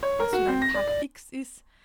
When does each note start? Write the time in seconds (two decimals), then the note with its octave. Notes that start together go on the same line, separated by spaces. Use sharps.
0.03 C#5
0.20 A#4
0.33 F#4
0.48 C4
0.62 A#6
0.74 D5
0.88 D5